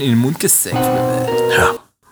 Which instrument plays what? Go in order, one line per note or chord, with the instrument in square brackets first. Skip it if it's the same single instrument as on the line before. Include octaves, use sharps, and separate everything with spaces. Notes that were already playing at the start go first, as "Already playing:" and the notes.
[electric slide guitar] B2 D#4 F#5 [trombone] C4
[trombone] B2 [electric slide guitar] A#4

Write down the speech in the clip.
in den Mund gesteckt, oder wer? Ja.